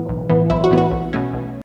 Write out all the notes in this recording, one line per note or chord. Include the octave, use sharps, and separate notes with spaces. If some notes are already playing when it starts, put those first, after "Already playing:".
Already playing: A2 E3 B3
B1
A2 E3 B3
B1 E4
F#4
A2 E3 B3
F#4
B1
B2 A3 C#4
B1